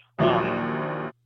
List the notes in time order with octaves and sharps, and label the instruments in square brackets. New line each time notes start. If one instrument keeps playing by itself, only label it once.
[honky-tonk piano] A#1 D#2 F3 F#3